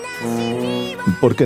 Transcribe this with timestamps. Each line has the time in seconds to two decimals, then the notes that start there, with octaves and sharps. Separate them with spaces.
0.21 A#2
0.52 B2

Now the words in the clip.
Porque